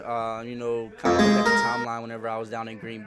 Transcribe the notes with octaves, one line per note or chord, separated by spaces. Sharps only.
F2
G#3
A#4